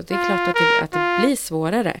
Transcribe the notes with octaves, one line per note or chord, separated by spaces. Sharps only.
F4
A#4
F4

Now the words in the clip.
Det är klart att det, att det blir svårare.